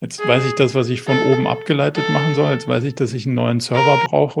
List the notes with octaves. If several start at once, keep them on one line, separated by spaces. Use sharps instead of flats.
G#4
A4
A4
A#4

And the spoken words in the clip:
Jetzt weiß ich das, was ich von oben abgeleitet machen soll. Jetzt weiß ich, dass ich einen neuen Server brauche.